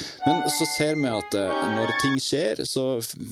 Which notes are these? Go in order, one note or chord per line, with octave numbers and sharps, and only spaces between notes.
D4 F#5
C7
G#4
C#4 D#4 G4 C#6 G6
C#6 G#6 A6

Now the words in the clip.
Men så ser vi at eh, når ting skjer, så